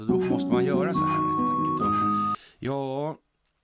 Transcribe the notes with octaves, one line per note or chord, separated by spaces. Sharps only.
F#3
C#4
F#3
F#3
D#3 C#6
D#4
B3
D#3
G#2 D#6
G#2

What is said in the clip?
Och då måste man göra så här helt enkelt. Och ja,